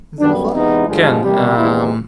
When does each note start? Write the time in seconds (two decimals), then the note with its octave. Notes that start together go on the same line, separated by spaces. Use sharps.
0.19 F#2 D3 G3 B3 D4
0.53 E2 C3 E3 G#3 B3 D#4
0.87 G2 D3 F3 G#3
1.21 C3 E3 G3 A#3
1.55 E2 C3 D#3 G#3 B3 E4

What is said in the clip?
זה נכון? כן.